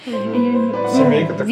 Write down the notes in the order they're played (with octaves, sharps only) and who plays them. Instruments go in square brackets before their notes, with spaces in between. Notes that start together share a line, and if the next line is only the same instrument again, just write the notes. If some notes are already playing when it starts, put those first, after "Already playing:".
[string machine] A2 G3 C4 E4 [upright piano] C5
[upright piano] B4
C5
B4 D5
F#5
C5 E5